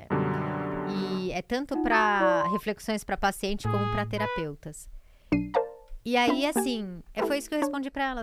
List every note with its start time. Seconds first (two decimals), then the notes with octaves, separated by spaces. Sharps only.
0.10 F#2 B2 D3 F#3 G3 D4
1.74 D#4 F4 F#5
1.91 F#4 A#5 D#6 G#6 A6
2.20 E4 D5 C#6
2.40 C6
3.65 A2 G#4
4.18 B4
5.32 B1 D4 C7 D#7
5.54 A#4 C5 D5 F5 A5 A#5
6.27 C#4 D4 F4 E5 G5 B5
6.56 A#3 G4 G#5
7.19 A3 E4 G4 A4 B4
7.62 D4 C#5